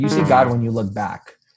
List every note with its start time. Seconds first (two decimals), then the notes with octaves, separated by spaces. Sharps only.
0.04 G#3
0.11 D#3
0.19 G2